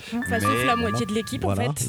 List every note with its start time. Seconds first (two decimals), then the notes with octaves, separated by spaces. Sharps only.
0.22 A6
0.33 G#6
0.45 D6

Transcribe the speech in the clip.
Enfin, Mais- sauf la moitié de l'équipe, Voilà, en fait.